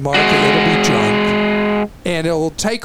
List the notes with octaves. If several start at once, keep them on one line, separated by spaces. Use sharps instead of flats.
G#3 F#4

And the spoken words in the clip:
market that'll be junk, and it'll take